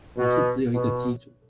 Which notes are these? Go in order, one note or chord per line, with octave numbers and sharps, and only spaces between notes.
B2
B2